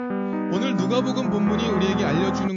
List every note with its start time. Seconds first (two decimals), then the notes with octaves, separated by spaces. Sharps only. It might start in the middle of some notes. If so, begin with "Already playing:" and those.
Already playing: B3
0.10 G3
0.33 D#4
0.56 G3
0.78 C3
1.01 G#3
1.24 F3
1.47 E2
1.69 G#3
1.92 B2
2.15 C4